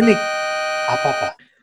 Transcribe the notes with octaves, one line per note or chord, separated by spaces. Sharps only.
D#5 G5 F#6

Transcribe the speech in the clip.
Nick. apa apa